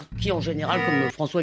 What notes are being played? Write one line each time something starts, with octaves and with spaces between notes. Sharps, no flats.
A2 F3
B3 A#4